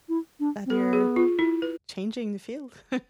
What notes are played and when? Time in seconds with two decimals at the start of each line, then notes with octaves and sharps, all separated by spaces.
0.09 E4
0.40 D4
0.66 C4
0.70 B3 A4
0.93 G#4
1.16 F4
1.39 E4
1.62 B4